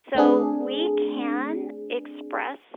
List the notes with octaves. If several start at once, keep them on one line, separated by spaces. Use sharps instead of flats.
A3 C4 D4 G#4